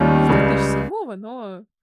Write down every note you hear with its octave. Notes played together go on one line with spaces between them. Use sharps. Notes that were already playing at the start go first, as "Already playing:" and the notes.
Already playing: D#2 D#3 G3 C#4 F4
C#2 C#3 G3